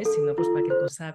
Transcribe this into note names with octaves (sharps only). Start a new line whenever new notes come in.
A4
F4
C5